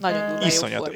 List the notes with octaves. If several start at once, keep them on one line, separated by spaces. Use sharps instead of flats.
G#3